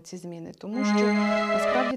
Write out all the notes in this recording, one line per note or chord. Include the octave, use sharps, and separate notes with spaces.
G#3 C7
E5
D5 D#5